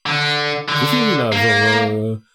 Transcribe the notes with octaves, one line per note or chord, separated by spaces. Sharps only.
D3
D3
A#3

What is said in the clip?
C'est fini, là, genre, euh,